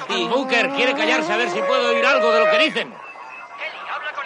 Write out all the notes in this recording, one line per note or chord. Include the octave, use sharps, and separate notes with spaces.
A#3
C4
C#4
D#4
F4
C#5
C#5
D#5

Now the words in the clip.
Y... Booker quiere callarse a ver si puedo oír algo de lo que dicen.